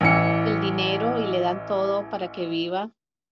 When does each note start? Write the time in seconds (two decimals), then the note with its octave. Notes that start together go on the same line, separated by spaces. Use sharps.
0.01 A1 E3 C#7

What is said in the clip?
el dinero y le dan todo para que viva